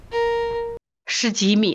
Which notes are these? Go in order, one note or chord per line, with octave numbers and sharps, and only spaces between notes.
A#4